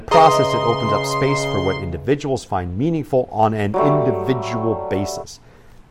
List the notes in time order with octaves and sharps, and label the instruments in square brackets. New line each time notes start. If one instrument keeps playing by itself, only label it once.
[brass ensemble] C#3 [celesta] G#4 B4 E5 [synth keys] D#5 A#5 D#6 [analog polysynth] C6
[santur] F#3 G3 A3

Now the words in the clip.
process, it opens up space for what individuals find meaningful on an individual basis.